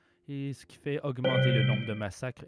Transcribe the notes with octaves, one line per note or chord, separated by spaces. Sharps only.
C3 G3 C5